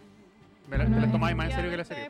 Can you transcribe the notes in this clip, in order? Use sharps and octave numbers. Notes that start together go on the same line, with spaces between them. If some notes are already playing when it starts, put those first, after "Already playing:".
B1 B2 G#3 A3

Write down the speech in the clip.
Me la- Bueno, te las tomabas más en serio que la serie.